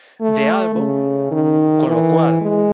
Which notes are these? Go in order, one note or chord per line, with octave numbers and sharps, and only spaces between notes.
A3
C#3
D#3
E3
G#3